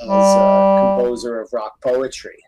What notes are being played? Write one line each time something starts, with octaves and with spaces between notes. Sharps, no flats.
G3